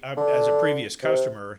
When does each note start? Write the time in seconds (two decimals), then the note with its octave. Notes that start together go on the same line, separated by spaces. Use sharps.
0.17 D3
1.03 C3